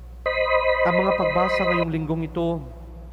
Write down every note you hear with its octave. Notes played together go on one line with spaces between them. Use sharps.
C5 D#5 B5